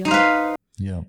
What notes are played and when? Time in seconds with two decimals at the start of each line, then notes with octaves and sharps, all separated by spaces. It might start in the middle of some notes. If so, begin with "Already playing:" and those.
0.05 D#4
0.08 C5
0.11 F5
0.14 B4